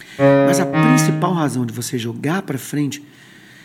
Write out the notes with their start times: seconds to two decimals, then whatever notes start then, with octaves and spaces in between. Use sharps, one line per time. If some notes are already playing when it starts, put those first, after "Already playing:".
0.20 C#3
0.73 D#3